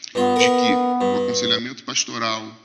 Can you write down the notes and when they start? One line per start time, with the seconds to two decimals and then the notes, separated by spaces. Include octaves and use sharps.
0.15 G2 B3 F4
0.36 A#4 B4
1.01 G2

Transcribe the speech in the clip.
de que o aconselhamento pastoral,